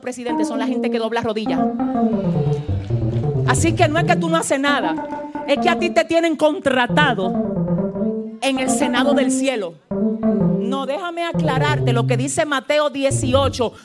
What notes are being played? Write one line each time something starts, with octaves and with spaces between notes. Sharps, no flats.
D#4
D4
C4
A#3
C4
A#3
C4
A#3
A3
G3
F3
D3
D3
G2
A#2
A2
A#2
D3
C3
C3
G2
A2
A#2
D3
D#3
G3
F3
C4
D#4
D4
D4
D4
A#3
A#3
A3
F3
D#3
A#3
A3
G3
F3
F3
G3
G3
A3
C4
A#3
D4
C4
A#3
C4
G3
A3
A3
G3
F3
G3
F3
D#3
D3
C3
C3
A#2
A2
G2
G2